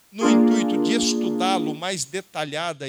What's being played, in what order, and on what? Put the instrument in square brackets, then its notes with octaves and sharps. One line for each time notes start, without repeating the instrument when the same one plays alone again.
[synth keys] A#3 D4 F4 G#4